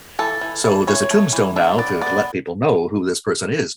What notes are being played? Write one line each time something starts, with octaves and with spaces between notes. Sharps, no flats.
E3 A4
E3
E3
E3 C#5
A3
E3
D4 E5
B3 D5
B3 D5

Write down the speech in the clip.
So there's a tombstone now to, to let people know who this person is.